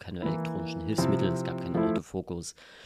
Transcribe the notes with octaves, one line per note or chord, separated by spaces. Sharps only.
E3 A#3 E4
C3 F3 C4 E4
F3 A3 E4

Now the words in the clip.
keine elektronischen Hilfsmittel, es gab keinen Autofokus.